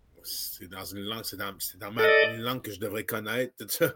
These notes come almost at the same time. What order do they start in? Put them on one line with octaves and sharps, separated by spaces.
A4 D#5 D5